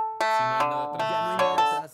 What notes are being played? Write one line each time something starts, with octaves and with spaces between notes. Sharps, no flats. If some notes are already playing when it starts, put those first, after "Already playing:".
Already playing: A4
A3
D3
A3
D3 C#5
A4